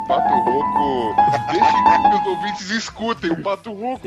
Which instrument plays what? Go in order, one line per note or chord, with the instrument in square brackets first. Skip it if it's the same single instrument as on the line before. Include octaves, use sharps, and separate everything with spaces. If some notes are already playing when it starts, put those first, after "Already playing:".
Already playing: [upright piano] A5
F5
F#5
G#5
A5
A5
B5
A5
G#5
A5
B5
A5
G#5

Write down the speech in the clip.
Pato Roco, deixe que os ouvintes escutem o Pato Roco.